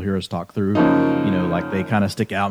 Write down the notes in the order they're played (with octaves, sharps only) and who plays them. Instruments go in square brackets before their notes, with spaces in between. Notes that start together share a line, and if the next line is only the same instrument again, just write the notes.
[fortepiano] F#2 C#3 F3 A#3 D#4